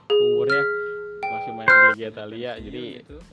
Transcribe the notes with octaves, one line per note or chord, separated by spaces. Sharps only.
G#4
F6 B6
G5
C5 F6 F#6